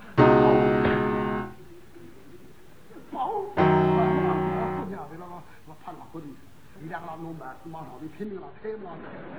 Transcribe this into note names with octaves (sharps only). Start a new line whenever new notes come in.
C#2 B2 G#3 D#4
F#2 D#3 F#3